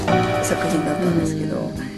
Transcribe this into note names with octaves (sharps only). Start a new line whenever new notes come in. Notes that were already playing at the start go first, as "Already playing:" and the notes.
A#1 F#4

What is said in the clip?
作品だったんですけど、